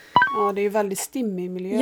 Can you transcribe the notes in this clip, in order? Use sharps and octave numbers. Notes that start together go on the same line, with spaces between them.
B5
G6
C#6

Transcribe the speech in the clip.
Ja, det är ju väldigt stimmig miljö.